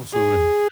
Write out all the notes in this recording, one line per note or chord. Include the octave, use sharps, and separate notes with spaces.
G#4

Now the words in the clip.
в свое время